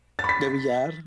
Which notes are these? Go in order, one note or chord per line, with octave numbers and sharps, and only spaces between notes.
A6
B5
B6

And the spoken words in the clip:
De billar.